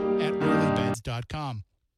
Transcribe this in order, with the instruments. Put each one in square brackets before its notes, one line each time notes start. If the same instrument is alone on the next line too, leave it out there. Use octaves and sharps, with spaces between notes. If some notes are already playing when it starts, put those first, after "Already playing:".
Already playing: [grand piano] G3 A#3 D#4 G4
G2 D#3 G3 A#3 D#4